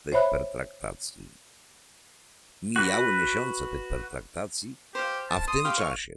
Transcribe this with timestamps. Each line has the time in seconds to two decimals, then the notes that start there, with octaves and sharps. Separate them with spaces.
0.12 C5 C#5 E5 B5 F#6
2.76 F#4 B4
4.95 G4 C5 F5
5.30 A5
5.48 C6 D#6
5.65 G4 F5 G5 C6
5.78 C#5